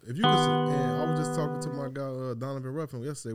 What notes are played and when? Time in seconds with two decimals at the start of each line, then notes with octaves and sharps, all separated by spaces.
0.24 D#3 B3 G4 F#5 C6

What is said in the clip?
If you could, and I was just talking to my guy uh, Donovan Ruffin yesterday.